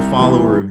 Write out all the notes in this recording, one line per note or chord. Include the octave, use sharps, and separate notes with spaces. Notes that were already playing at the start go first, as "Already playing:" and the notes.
Already playing: C2
C3 E3 B3 E4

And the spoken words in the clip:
follower of